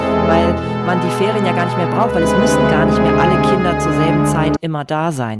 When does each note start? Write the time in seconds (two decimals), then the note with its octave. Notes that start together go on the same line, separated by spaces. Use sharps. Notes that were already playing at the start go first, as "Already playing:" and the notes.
Already playing: E2 C3 G#3 A4
0.49 B2 G#3 A4
2.02 D2 C3 G#3 B4
2.78 G#4
3.55 D2 D3 G#3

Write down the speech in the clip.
weil man die Ferien ja gar nicht mehr braucht, weil es müssen gar nicht mehr alle Kinder zur selben Zeit immer da sein.